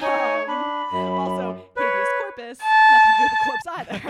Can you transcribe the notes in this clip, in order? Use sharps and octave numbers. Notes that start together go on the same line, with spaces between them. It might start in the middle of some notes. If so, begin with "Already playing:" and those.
D#4 C#5 G#5
D4 B5
F#2
B4 C#5
A5